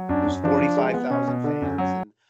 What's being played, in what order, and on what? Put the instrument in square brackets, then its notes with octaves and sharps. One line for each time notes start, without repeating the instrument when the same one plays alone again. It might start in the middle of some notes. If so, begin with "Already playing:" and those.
Already playing: [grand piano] F#3
[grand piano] F#2 [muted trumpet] D4
[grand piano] F#2
[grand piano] F3 [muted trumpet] D4
[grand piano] F3
G#3
B3
[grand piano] B2 [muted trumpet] C#4
[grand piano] B2
[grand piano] D3 [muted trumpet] D4
[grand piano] F#2
F#3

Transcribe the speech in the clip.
it was 45,000 fans, and